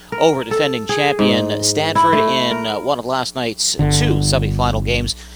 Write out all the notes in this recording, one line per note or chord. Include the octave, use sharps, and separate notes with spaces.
A#4
A4
G#4
G#2
E4
A3
A#4
G1 D3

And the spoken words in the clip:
over defending champion Stanford in uh, one of last night's two semifinal games